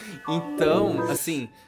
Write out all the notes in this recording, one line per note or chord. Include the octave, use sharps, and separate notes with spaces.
D5 F#5 A5 B5 C#6 D6
D4
E4 F#4 A4 A#4 D5 D#5
A#2 F#3 A#3 E4 A#4
F4
B4 A#5 B5 D#6 G6